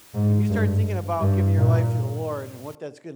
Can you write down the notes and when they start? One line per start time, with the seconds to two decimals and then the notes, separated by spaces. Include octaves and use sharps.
0.14 G#2
0.49 G2
1.21 G2
1.56 A#2